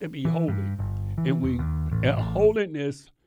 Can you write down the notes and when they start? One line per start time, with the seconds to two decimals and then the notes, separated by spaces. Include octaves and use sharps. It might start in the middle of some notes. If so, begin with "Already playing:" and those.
0.25 E3
0.48 G2
0.79 G1
1.18 E3
1.43 E1
1.59 D#2
1.91 A1
2.16 A1